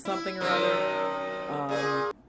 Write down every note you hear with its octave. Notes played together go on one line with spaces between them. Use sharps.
E4
F#2 C3 D#3
A#2 G#4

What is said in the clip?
something or other. Um,